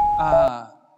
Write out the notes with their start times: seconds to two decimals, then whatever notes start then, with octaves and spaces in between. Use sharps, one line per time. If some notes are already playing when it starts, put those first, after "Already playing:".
Already playing: G#5
0.32 E5